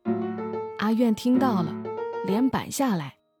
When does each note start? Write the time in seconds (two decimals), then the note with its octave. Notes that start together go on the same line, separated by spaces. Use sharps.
0.05 A2 F#3 F4
0.22 F#4
0.38 A4
0.53 A4
1.34 A2 F#3
1.85 A4
1.97 A#4
2.13 A#4
2.28 A4